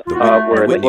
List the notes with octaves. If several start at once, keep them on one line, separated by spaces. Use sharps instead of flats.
F4
F#4
A3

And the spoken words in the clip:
the Whit- uh, where the Whitney